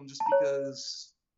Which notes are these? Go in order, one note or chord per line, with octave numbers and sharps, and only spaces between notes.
A5
A#5
C#5